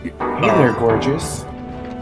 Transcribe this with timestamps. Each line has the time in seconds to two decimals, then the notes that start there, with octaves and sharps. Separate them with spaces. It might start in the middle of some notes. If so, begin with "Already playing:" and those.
0.20 D#3 G3 B3 D4 F#4 G#4
0.48 D3 B3 E4 F4 G4 A#5
0.89 E2 D3 G3 G#4 C#5 F#5